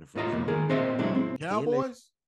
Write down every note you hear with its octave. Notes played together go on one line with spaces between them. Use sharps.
A2 F4 D#5 A#5 C6
C2 F2 A#3
D#3 G#4 A#4
A#2 C4 C5 D#5 E5 C6
A#2 F#3 G#3 D4 E4
C4